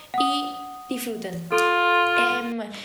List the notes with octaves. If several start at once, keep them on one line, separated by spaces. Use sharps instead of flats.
F#5 D#6
F4 A4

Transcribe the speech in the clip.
y disfruten. Em,